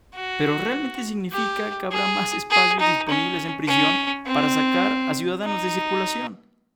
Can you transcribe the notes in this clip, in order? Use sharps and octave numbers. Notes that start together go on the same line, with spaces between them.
F#4
G4
G#4
G#4
D#4
C#4
C#4
C4
D#4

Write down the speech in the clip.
Pero realmente significa que habrá más espacios disponibles en prisión para sacar a ciudadanos de circulación,